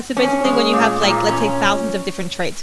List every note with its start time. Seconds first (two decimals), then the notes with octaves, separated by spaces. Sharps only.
0.17 C#4
0.45 G#3
0.73 A#2
1.02 A#2
1.29 C#4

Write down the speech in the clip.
so basically when you have like let's say thousands of different traits